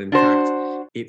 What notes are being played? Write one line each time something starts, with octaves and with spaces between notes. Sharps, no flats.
D4 F#4 C5